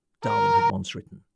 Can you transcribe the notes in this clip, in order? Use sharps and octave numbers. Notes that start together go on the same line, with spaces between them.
A#4